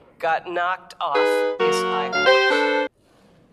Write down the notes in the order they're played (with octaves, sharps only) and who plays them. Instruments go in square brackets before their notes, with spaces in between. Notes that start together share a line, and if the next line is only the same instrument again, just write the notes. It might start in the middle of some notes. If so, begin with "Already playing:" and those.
[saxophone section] D#4 G#4 B4
F#3 A#3 F#4 A#4
D2 F#3 F5
G4 C5
D4 A4 B4 C5